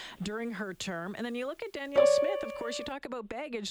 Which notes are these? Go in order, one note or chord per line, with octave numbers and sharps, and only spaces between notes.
C#5 D5